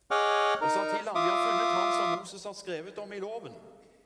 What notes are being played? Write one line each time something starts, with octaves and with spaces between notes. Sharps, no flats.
G#4 C#5 D#5 F#5 D6 F6
D#4 A#4
F4 E5 D6 D#6